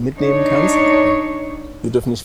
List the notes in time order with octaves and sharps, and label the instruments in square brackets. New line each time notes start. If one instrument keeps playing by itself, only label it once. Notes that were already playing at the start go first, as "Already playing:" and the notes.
[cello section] D4 D#4 C#5